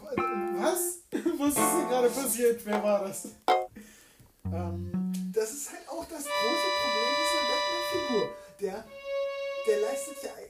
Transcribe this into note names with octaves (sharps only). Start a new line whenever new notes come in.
F4 G5 E6
F3 A3 D4 F#4
F3 F#3
F#4 C5 D#5
F#2
F#3
D5 B5
C#5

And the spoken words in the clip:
was? Was ist hier gerade passiert? Wer war das? Ähm, Das ist halt auch das große Problem dieser Batman-Figur. Der, der leistet ja.